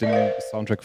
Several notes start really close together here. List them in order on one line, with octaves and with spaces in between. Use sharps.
D5 E5 A#4 F5 C5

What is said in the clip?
dem Soundtrack